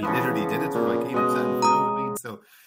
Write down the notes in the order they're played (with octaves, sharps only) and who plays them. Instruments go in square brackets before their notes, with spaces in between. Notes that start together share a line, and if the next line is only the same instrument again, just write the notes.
[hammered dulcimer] C#3 F3 B3 [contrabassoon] E3
[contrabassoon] A#2
[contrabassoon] B2 [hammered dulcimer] G#3 D#5
[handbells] A#5 D#6